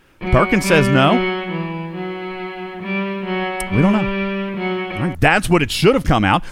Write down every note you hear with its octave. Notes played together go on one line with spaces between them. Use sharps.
F#3
G3
F#3
E3
F#3
G3
F#3
G3
F#3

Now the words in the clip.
Perkins says no. We don't know. All right, that's what it should have come out.